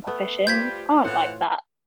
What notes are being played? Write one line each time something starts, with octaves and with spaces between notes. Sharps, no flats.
A3 B3
G3 F4 C5 G6 G#6 B6
A2 E3 F4 C5 F#5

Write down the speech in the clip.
profession aren't like that.